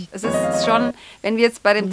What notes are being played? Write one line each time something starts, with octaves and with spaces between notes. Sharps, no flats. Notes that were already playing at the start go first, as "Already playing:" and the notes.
F2 D#3 G#3 B3 C#5
D#5
F5
D#5
C#5